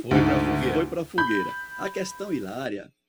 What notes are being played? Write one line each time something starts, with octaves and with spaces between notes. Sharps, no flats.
D2 G#2
B5 G6